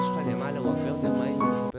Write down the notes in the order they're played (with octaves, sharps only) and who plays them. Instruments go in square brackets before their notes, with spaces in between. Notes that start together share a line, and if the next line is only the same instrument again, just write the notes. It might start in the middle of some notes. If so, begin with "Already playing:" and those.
Already playing: [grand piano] B2 F#3 B3 B5
B2 F#3 B3
F#2 D#3 B3
C#3 G#3 B3
B2 G#3 B3 C#6